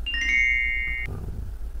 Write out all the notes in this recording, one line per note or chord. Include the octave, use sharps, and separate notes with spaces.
F7
A#6
C7
C#7